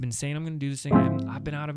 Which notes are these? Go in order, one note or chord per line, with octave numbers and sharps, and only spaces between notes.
G#2 F3 G#3 C4 E4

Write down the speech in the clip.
been saying I'm going to do this thing and I'm, I've been out of